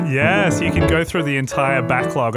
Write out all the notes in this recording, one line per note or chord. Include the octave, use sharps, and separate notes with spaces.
A2
G#2
G#2
F#2
F2
E2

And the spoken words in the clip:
Yes, you can go through the entire backlog.